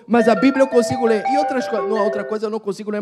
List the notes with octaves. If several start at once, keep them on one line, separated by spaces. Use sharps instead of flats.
E5
B4
A5
E5
G5
D5
G5
C5
D5
G4
E5
C5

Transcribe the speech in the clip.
Mas a Bíblia eu consigo ler. E outras coisas? Não, outra coisa eu não consigo ler.